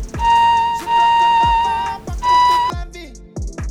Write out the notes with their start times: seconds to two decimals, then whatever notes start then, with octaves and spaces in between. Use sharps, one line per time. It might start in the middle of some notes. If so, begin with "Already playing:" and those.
0.21 A#5
0.89 A#5
2.25 B5